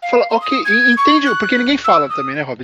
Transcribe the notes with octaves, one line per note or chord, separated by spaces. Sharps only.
F5
C6
D#6
G#6
C#6
F#6
E6
D#6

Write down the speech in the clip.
Fala, ok, entende, porque ninguém fala também, né, Rob?